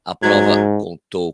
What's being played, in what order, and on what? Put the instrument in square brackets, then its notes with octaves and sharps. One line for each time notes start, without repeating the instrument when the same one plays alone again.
[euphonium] G#2 [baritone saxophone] F#3